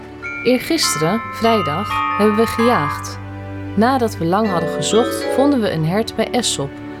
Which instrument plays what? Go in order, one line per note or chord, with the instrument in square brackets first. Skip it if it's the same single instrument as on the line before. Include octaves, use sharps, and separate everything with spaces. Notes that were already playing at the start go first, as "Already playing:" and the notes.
[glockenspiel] F6 C#7 D7
C6 E6 F6 A6 C7
D#6 C7 F7 F#7
A5 C#6 D#6 A#6 D7 D#7
A6
G#5 B5 C6 D6 G#6 C7
[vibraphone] F#3 C4 A4 B4 D5
D#4 E4 G4 A4 C#5
F4 G#4 B4 C#5 D5 G#5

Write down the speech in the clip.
Eergisteren, vrijdag, hebben we gejaagd. Nadat we lang hadden gezocht, vonden we een hert bij Essop,